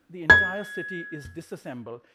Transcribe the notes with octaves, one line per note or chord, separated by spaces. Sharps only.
G#6